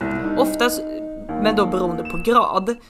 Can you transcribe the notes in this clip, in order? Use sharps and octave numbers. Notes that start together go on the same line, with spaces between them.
C2
D#4
D#2
E7